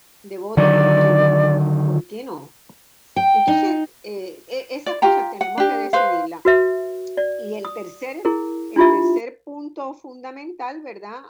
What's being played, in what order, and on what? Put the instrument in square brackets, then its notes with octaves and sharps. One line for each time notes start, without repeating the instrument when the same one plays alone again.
[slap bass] D3 D#3 F#3 [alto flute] D5
[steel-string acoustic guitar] G5
D#4
[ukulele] D5
F4 G4 G5 A#5
F#5
D4 G4
B4 C5 F5
[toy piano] F#4 B4 E5
D5
D#6
E4 G#4 A#4
D4 E4 F4 G4 E5